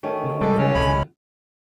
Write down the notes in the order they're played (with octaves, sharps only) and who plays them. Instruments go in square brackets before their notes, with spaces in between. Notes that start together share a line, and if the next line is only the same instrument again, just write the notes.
[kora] D#3 A3 C#4
[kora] E3 G#3 B4 [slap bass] G3 [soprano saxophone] A4
[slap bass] C#3 [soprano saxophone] C#4
[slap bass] C#2 C3 [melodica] G#5 B5